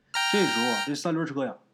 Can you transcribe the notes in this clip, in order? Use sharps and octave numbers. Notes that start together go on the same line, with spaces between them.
G5 A#5 F6